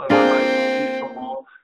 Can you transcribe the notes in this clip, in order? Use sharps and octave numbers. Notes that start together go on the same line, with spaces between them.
A#3 C4 D4 F4 G#4